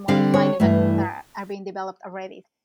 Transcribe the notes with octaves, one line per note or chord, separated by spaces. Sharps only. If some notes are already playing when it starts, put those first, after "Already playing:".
D3 G3 C4 F5
C#5
G2 E3 A3